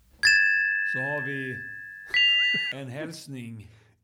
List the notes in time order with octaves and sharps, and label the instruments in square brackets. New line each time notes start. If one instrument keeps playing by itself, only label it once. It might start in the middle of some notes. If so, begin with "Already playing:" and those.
[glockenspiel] G#6 A6 E7
[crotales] B6 F7